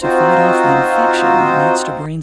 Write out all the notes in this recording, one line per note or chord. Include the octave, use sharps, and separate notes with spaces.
C4 D#4 F4 F#4 C5